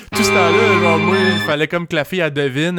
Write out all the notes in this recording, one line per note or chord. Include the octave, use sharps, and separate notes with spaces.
G#2 G4 C6 D6
A6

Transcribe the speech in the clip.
Tout ce temps-là, genre, moi, il fallait comme que la fille, elle devine.